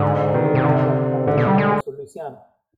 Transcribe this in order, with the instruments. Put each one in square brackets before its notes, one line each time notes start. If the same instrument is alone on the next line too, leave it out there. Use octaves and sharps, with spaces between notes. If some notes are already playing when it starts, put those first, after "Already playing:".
Already playing: [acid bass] G#2 [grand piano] D3
[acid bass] B2 [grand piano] D#3
[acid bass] C3
C3
[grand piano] D3
[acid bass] G#2 [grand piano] D3
[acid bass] B2
G3
G#3